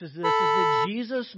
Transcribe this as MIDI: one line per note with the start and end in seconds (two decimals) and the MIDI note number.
0.24 0.84 69
0.24 0.84 83